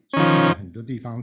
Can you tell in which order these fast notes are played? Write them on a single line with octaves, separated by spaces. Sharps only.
C#4 D#3 F3